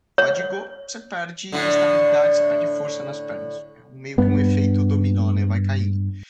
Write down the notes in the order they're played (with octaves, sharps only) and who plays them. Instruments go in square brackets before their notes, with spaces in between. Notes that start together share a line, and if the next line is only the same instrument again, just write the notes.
[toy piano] C#5
[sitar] A2 D3
[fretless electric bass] G2 B3